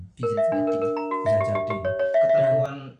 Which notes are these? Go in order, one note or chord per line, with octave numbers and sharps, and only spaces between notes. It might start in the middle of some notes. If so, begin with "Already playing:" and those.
A#4
E5
D4
A#4
A#4
A#5
F#4
E5
G4
G4
G4
C#5
C#5
E5
E5
E5